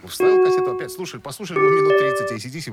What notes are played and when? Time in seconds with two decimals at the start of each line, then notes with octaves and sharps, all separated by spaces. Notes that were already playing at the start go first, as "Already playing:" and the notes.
0.20 F#4
1.56 G4
1.90 D5